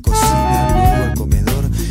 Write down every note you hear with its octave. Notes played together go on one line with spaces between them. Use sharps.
A4 A5
D#4
F#4
D#4
F#4 F#5
D#4 G#5